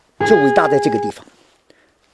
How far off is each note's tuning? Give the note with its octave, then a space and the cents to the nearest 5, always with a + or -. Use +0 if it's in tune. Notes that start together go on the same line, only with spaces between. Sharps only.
G#4 -20